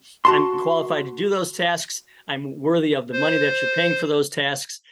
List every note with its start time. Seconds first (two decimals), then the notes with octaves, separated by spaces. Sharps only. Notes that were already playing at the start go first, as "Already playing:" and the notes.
0.25 F#4 A5 C6
3.12 C5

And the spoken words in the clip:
I'm qualified to do those tasks. I'm worthy of the money that you're paying for those tasks.